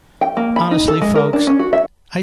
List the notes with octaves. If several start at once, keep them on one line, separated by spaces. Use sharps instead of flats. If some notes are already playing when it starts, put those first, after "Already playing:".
G5
A#3
B5
D#4
A4
G#3
A#4
D4
C#4
F#4
E5